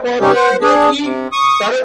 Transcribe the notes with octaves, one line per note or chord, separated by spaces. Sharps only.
C3 G3 C#4 D#4 G4
C5 F#5
D4 G#4
C3
C#6 D#6